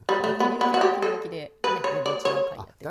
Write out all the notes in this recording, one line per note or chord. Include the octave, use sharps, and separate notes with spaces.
G3
A3
B3
B3
F#4
G4
A4
B4
C#5
D5
C#5